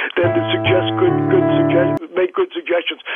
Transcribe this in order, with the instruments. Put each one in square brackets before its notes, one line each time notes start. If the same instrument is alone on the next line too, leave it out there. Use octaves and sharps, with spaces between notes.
[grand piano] A2 E4
A2
D3 F#4
E4
E4
D3 D4
E4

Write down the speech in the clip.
than to suggest good good suggest make good suggestions.